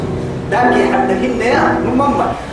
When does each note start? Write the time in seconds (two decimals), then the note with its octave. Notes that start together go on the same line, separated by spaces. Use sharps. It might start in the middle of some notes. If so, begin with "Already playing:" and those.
Already playing: G1 F2 C3 D#3 F#3
0.62 B2 G3 C4 E4 A4
1.51 A#1 A2 F#3 B3 D#4